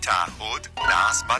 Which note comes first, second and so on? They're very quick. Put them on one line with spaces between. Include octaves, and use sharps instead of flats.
A#5 B5 F#6 F6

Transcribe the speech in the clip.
تعهد نظم و